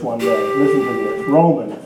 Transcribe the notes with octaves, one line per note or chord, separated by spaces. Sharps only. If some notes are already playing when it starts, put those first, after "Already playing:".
G4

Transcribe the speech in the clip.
one day. Listen to this. Romans